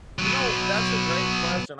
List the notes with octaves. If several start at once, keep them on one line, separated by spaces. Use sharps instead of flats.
B2 F#3